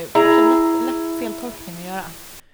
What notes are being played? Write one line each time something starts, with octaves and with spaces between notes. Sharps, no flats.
E4 G#4 A#5